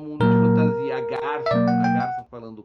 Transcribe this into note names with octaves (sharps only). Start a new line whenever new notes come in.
A#2 F#3 A#3 A#4
E5
B2 F#3 A#3 D5
F#5
G5
F#5